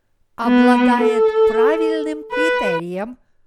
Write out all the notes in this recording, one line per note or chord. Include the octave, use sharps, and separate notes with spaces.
B3
A4
B4